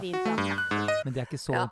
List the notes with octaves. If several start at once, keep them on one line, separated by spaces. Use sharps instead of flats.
F#4
A3
G2
F#6
G#2
D#5